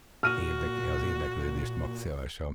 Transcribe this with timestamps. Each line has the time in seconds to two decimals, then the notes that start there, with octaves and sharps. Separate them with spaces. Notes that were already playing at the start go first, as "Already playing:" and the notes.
0.23 A#2 F#4 F6 D#7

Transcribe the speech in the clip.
érdek, az érdeklődést maximálisan